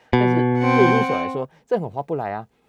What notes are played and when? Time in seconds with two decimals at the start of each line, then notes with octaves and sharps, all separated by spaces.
0.13 B2
0.59 C4 F#5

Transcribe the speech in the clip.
但是对 Russo 来说，这很划不来啊，